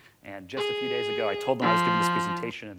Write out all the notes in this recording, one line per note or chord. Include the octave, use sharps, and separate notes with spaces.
G#4
F3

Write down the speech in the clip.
And just a few days ago, I told them I was giving this presentation, and